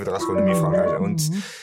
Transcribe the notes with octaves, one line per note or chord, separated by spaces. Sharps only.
E4 F4 C#6 E6
D4 D5
D#4 G4 B4 G5 C#6 D6
F#4 G#4 D5 D#5 F5
D#5 C#6